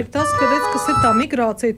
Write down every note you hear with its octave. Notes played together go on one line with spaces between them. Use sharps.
D5
B4
G#4
E6